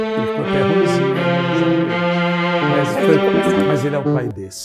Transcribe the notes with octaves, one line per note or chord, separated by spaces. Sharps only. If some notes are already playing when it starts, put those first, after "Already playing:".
Already playing: A3
G3
F3
F3
E3
F3
D3
G3
E2
F2
G2
D3